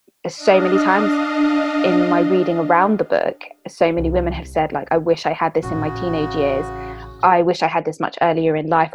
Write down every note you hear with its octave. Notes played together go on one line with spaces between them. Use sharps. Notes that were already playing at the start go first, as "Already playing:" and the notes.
D4 D#5 F5
C2
A1 C#3 F#4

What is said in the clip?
So many times in my reading around the book, so many women have said like, "I wish I had this in my teenage years. I wish I had this much earlier in life.